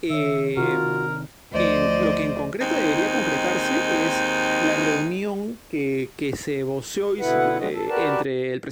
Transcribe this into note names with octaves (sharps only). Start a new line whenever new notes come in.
D#3 C#5 E5
C3 D#3 F4 F#4 A#4
D2 F3 C5 D5 D#5
D#2 G#3 C4 D#4
B2 D3 B3 E4 B4 F#5
E3 G3 C4 C#4 F#4 D#5
A4
F#4 G4 A#4 B4 D5 A5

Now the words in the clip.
Eh, lo que en concreto debería concretarse es la reunión que, se voceó eh, entre el,